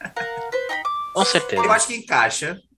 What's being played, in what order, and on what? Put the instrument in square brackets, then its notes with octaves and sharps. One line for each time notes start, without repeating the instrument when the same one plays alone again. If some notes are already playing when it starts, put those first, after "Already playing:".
[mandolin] A#4 F5 F#5
B4 C5
D#4 G5 A#5 B5
D6
B4 C5 F#5 D6
F5 A#5 C6 D6